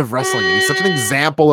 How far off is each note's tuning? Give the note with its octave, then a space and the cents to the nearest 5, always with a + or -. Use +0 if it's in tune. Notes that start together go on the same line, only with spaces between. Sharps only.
F#4 +40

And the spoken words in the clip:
of wrestling, and he's such an example